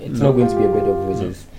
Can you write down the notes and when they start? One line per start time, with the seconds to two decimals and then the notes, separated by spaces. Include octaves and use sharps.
0.25 G4
0.41 F4
0.57 G4
0.73 F4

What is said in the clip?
It's No. not going to be a bed of roses.